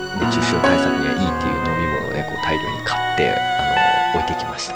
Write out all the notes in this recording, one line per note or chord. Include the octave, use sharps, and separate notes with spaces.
A#2 B3 E4
C#4 C#5
C5
B5
F#5
A5